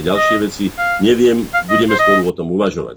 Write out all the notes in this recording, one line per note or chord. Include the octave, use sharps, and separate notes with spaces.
D#5
F5
F5
D#5
C5
D#5